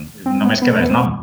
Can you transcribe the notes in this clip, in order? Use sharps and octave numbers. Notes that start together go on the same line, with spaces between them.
C4
B3
B3
A3
B3
C4